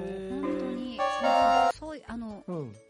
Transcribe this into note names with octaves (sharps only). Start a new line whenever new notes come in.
D4 E4 C5
C#5 D5 G5
C4 D#5 F5 A#5
B4 F#5